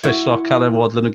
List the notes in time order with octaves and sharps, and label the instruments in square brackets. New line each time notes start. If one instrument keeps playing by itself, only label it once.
[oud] E4 F#4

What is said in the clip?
Fishrock, Karen Wadlen, nhw